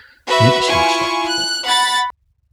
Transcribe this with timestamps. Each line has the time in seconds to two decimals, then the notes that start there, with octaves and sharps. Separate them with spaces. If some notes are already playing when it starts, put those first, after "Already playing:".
0.28 F#4 B4 E5
0.68 E4 F4 G#5 C#6
1.28 F#6
1.64 F#5 B5 A6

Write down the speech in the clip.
にしました。